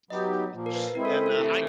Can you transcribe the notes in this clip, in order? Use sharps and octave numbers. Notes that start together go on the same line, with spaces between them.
F#3 B3 D#4 G4 D#5
A#2 F3 A#3
A#4
B4
G#3 C4 E4 A#4
A4
A4
A4
C3 E3 A3 E4